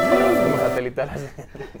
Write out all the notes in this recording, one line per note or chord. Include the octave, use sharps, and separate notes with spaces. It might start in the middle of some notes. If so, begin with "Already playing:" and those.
Already playing: C3 F3 D5 E5
B3 D5
C3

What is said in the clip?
como satelital.